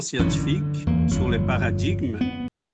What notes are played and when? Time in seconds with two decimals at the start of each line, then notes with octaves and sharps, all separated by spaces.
0.19 A1 F#2 A2 C#4
0.32 D3
0.87 E2 A#3
1.11 G1 F2 F#3
2.21 B3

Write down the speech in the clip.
scientifiques sur les paradigmes,